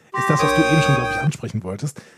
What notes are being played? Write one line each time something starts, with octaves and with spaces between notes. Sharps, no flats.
G4 C6 A#6
B1 D4 A#4 C#5 G5 D#6
G5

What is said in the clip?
ist das, was du eben schon, glaube ich, ansprechen wolltest.